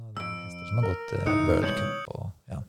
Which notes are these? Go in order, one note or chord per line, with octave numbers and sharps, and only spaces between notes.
B1 F2 E6 D7
A#4
G#2 D#3 D#4 E4 D#6 F#6 C#7
B2 G3 G#3 C#5 G6 C#7 F#7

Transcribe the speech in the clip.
Og det er jo hester som har gått uh, World Cup og ja.